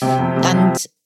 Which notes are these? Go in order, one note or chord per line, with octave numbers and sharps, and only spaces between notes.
C3 G5
F2
C3
F3